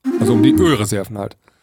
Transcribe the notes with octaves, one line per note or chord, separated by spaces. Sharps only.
C4
F4
A#3
G4
D#4